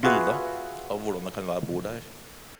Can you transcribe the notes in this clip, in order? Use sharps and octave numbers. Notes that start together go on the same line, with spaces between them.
F4 F#4 G#4 B4 E5 F#5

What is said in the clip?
bilder av hvordan det kan være å bo der.